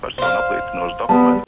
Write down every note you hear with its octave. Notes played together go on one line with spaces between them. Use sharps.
C5 F5
G3 B3 A5